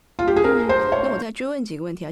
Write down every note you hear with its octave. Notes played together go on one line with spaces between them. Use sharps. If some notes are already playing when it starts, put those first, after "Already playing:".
F4
G4
G#4
A#4
C5
C#5